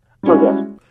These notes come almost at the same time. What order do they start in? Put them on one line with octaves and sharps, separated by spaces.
G3 C#4 F#4 G#3 E4